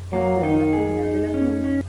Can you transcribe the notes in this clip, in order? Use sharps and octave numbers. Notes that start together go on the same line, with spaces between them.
F#3 A#3
D#3 D#4
G#4
D#4
C#4
C#4